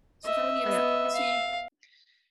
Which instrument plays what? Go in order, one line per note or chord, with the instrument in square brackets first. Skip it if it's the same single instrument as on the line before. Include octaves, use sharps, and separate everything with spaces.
[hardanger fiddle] D#5 [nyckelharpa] E5
[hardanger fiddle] B3 D#5
F5